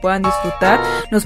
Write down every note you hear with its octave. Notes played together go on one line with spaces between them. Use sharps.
D5 G#5 C#6 E6
B2 F4 A4 A#4 A#5 F6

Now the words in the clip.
puedan disfrutar. Nos